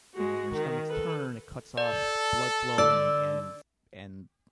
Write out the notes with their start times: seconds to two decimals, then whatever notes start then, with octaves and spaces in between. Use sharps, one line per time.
0.14 G#3 F#4
0.52 D#3
0.89 A4 B4
1.77 A4 D5
2.78 D3 D5 E6